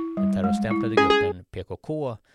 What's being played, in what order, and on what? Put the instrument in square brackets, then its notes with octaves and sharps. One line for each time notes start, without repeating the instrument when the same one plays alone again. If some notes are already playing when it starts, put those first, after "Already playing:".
Already playing: [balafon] E4
G3
G#3
E4
[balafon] C#4 [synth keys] G#4
[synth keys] G#4